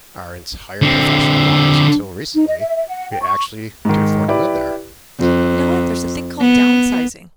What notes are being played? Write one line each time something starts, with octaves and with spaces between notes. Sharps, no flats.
D3 C4
D#4
D#5
E5
E5
F#5
G5
C#6
G#2 D#3
E4 G4 B4 D5
F2
B3